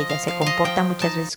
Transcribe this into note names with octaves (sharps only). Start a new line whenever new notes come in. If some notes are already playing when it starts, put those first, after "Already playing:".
Already playing: F3 D#5
F5
F3 F5
F5
D#5
F3 G5
D#4 A5